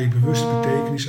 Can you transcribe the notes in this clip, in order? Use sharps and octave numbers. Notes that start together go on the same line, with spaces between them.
A#3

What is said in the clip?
je bewust betekenis